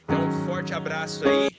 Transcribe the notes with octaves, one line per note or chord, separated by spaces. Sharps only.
G#2 D#3 F#3 C#4
G#3 C#4 G#4 C#5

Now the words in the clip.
Então, forte abraço aí.